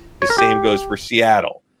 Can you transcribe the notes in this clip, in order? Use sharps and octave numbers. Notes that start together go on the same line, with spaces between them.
C#5
A#4
G4